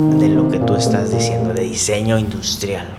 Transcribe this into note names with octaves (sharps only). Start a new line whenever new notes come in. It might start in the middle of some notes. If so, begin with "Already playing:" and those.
Already playing: D#3
C3
C3
A#2
A3
A#2
A3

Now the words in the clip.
de lo que tú estás diciendo, de diseño industrial?